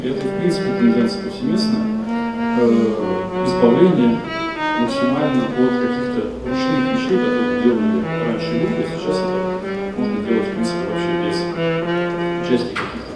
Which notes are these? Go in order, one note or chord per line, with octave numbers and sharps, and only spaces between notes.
G3
A3
A#3
A#3
G#3
F#3
F#3
A#3
E4
D#4
C#4
C4
B3
C4
B3
A3
E3
E3
F#3
G3
G#3
G3
F3
F3
E3
F3
F3